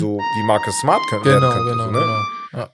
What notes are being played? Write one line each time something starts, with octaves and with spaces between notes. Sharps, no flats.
A#5
A#5
C6
D#6
D6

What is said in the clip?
so wie Marcus Smart können, werden Genau, könnte. genau, so, ne? genau.